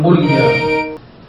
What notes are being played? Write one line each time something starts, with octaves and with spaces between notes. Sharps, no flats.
D#4 A#4 D7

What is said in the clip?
mulia.